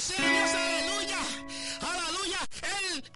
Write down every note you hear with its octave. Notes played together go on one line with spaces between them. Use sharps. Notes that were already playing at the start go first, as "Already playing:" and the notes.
C#4 E4